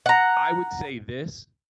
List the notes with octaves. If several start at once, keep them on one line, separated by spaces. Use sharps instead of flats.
F#5 A#5